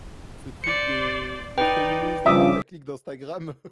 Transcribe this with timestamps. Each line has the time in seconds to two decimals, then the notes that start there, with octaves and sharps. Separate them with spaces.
0.64 C5 D5 C#7
1.58 D#4 B4 D5 G5
2.26 G2 C#3 F3 E5 D6 D#6